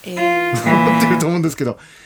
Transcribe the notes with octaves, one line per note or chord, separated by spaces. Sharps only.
F4
A#2 E3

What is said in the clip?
えー思ってると思うんですけど。